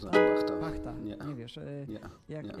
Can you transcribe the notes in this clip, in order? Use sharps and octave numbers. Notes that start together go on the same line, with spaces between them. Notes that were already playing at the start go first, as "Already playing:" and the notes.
D#4 G#4 B4